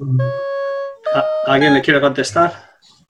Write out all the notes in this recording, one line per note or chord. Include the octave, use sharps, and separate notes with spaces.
C#5
D#5
G#5